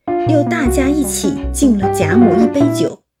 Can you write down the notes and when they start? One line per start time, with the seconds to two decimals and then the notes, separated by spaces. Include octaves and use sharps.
0.07 D4 F4
0.27 A#2
0.47 A#3
0.66 C2 F#4
0.85 C2
1.04 G3
1.24 C#4
1.43 B1
1.63 G#3
1.82 G2 G4
2.02 G2
2.11 F#4
2.21 F#3 F4
2.32 F#4
2.41 D4
2.60 A#2 E4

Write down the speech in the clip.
又大家一起敬了贾母一杯酒，